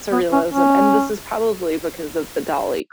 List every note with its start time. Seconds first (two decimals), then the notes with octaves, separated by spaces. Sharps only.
0.12 B3
0.32 C#4
0.52 C#4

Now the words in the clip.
surrealism and this is probably because of the Dali